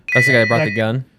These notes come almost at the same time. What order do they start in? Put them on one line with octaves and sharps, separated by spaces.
D#7 B6 A#6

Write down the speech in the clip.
That's the guy that brought That- the gun.